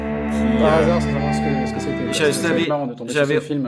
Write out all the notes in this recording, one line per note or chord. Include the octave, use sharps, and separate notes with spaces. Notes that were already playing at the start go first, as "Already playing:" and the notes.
Already playing: D2 D3 A3
A4
G4
A2 G3 E4
E4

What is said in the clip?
qui Par euh, hasard, sans savoir ce que, ce que c'était. j'avais film.